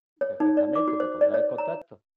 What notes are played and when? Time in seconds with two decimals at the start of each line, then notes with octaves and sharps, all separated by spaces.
0.21 C#5
0.40 D#4
0.57 D5
0.75 D6
0.88 F#4
1.00 C5
1.21 D5
1.34 C#5
1.58 A#5